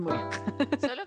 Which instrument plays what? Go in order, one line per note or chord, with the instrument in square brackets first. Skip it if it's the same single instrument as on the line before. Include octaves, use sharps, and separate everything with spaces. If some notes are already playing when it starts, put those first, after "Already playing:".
[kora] G2 E4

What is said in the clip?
morir. Solo